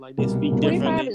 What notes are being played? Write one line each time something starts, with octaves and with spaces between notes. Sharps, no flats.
C2 B2 G3 A#3
C2 B2 G3 A#3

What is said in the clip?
Like they speak 25 differently.